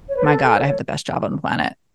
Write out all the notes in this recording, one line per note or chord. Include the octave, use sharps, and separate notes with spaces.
C#5
B4
A4
A4
C#5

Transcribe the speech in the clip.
my God, I have the best job on the planet.